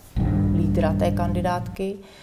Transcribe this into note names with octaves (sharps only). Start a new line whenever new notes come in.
A#1 G2 D#3